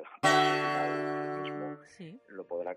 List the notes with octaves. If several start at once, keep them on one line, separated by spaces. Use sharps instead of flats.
D3 F#4 E5